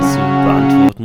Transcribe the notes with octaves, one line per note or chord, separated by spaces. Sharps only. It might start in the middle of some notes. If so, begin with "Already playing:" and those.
Already playing: C#3 F#3 C#4 F#4